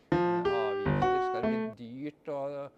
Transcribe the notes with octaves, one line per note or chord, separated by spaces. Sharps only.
F3
G4
G1
F#4
A3